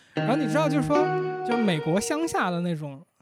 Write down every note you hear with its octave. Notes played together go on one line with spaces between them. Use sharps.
D#3
F#4
A#4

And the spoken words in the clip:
然后你知道，就是说，就是美国乡下的那种。